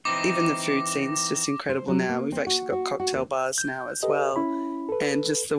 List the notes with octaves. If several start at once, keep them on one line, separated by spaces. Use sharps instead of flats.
E3 C4 D#4 D6 A#6
C5
F#3
A#3
C4
F#4
F#4
F#4
D#2
G6
G4 A4 B4 D#5
C#4 E4 B5
A4 B4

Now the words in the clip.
even the food scene's just incredible now. We've actually got cocktail bars now as well and just the